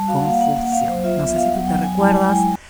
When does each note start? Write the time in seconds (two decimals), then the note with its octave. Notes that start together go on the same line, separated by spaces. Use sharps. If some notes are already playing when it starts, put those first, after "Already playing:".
Already playing: G3 A5
0.08 F#4 F5
0.17 F#5
0.25 A#3 F5
0.41 A#3 F#5
0.56 A#3 F#5
0.72 A#3 F5
0.88 F#3 C5
1.04 F4 E5
1.20 B3 E5
1.36 B3 F5
1.52 F#3 F#5
1.67 F#3 G5
1.83 F#3 G#5
2.00 E4 A5
2.15 G#3 G#5
2.26 G#5
2.31 G#3 G5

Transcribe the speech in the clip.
confusión. No sé si tú te recuerdas